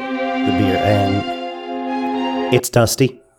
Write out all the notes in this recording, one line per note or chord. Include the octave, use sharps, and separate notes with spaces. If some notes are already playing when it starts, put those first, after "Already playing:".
Already playing: C4 G4
F5
C4 F4 G#4
G#5
A#5